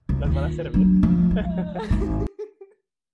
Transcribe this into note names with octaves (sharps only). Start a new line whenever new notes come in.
C2
D#2 F4
F#3 D4
F3
G#3
G#1 G#2